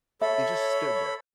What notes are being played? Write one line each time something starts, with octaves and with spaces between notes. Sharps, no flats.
A4 C#5 E5 B5